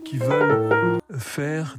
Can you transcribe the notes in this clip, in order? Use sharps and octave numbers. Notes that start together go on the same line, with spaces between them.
C5
B4
A#4
A2 A4
A#4
F3